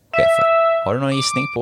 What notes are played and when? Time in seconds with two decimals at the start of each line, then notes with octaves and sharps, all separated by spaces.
0.13 E5
1.12 D6